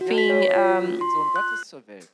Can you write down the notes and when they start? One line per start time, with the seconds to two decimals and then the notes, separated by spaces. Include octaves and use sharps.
0.01 F#4
0.18 B6
0.30 C#5
0.56 F4
1.01 C6
1.36 F#6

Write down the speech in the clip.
Being, ja, Maria um, den Sohn Gottes zur Welt.